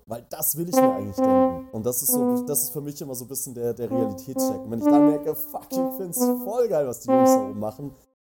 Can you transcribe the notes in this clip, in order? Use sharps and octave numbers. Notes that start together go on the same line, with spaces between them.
C4
C4
B3
C4
C4
D4
C4
B3
C4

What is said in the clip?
Weil das will ich mir eigentlich denken. Und das ist so, das ist für mich immer so ein bisschen der, der Realitätscheck. Und wenn ich dann merke, fuck, ich find's voll geil, was die Jungs da oben machen,